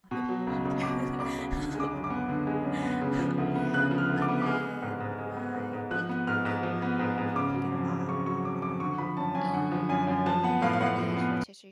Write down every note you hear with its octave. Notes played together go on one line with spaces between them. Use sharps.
B2
F#3
C#2
C#2
B2 D6
F#3
C#2 D6
C#2
D3
G#3 D6
F#2
D6
B3
D3
G#3
F#2
B3
C#3
F3
D2
B3
C#3 F#6
F3
F6
D2
D6
B3
D6
G#3 F6
B3
G#2
G#2
G#3
B3
G#2
G#2
F3 F#6
B3
G#2 F6
G#2
F3
B3
G#2
G#2
C#3 D6
F#3
F2
F2
C#3 C#6
F#3 C#6
F2 D6
F2 D6
D3 C#6
F3 B5
F#2 A5
F#2 G#5
D3 F#5
F3
F#2 G#5
F#2
F3 A5
B3 F#5
A2 F5
F5
A2 F#5
F3
B3